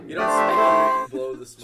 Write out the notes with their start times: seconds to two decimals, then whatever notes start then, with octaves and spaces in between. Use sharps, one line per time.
0.18 A3 D4 G4 D5
0.27 C5
0.37 E5
0.47 C5
0.56 A3 E4 G4